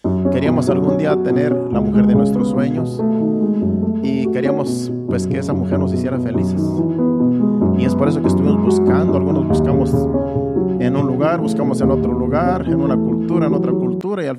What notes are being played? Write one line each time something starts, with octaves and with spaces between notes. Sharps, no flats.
F#2
C#4
B2
F#3
C#4
F#4
B2
C#4
C#2
G#3
C#3
B3
B2
B2
A3
D#3
G#3
F#2
A3
A3
F#4
C#4
B2
B2
F#2
C#3
F#2
F#2
B2
B2
F#2
D#3
E3
B3
B2
G#3
F#2
B3
E3
F#2
G#3
F#4
F#2
F#2
D#3
D#2
C#3
C#3
C#4
C#3
F#3
B2
C#3
E3
A3
B2
D#2
D#2
B2
C#4
E3
A3
E3
E3
F#3
F#3